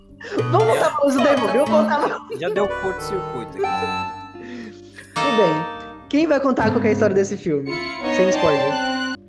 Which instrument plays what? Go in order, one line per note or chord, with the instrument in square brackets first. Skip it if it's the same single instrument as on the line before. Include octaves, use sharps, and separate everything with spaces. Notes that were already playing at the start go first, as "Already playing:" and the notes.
[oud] B2
F5
D#5
C#4
A3
[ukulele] F#4 D5
[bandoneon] B4
D#3 A4
[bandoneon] F#2 A5 E6 [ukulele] G5
[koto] A#3 D#4 A4
[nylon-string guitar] G#2 C#3 B3 C4
[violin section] E4 F4 C#7
B3 D#4 C#5 D#5
C#4 D5 G5 A5 C6
C4 F#6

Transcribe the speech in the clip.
Vamos voltar pra uso do Foca, demônio. Vamos voltar. Já deu curto-circuito aqui. Tudo bem. Quem vai contar qual que é a história desse filme? Sem spoiler.